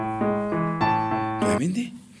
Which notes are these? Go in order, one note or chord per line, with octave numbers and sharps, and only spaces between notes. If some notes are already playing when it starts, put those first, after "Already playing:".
Already playing: A2
G#3
E3
A2 A5
A2
G#3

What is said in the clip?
فاهمين دي؟